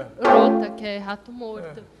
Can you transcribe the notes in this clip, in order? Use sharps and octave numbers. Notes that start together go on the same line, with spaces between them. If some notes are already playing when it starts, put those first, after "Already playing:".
A3 C#4 F4 G4